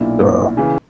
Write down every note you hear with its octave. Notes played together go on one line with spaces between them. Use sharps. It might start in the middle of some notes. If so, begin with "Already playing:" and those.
Already playing: B1 A#2 D4 E4
C#3 E3